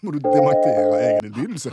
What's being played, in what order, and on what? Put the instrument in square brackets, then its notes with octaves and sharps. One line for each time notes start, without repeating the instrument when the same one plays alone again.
[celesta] D4 A4 C5 G5
F5
D#5
F5
D4 A4 C5 F5
D#5